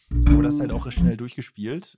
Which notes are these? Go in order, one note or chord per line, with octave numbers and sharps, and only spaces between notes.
A#1
D3
B3
F3